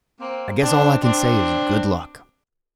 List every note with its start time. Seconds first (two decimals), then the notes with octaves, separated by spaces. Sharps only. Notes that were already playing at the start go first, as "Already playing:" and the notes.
0.20 A#3 C4
0.62 C4 D4
1.03 C4 D4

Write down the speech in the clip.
I guess all I can say is good luck.